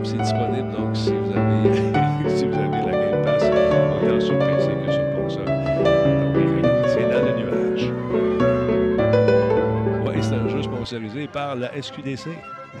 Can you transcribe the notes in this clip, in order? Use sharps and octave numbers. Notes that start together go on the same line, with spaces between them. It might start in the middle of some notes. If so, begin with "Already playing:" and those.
Already playing: A2 G3
A2 F#5
E5
F#5
G3
A2
G3
A2
G3
D3 F#5
F#3 A3
D3 G5
F#5
F#3 A3
D5
D3 B4
D5
F#3 A3 E5
C#5
D5
D3 C#5
F#3 A3
C#3 C#5
D5
C#5
E3 G3
C#3 D5
E3 G3
C#3 E5
E5
E3 G3
D5
C#3
E3 G3
B2 D5
C#5
F#3 A3
D5
B4
B2 C#5
F#3 A3
B2
F#3 A3
B2 C#5
F#3 A3
A2 D5
B4
G3 B4
B4
A4
A2 B4
G3
A2
G3